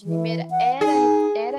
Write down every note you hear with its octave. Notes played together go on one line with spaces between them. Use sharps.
E3
F#5
D#4 G#4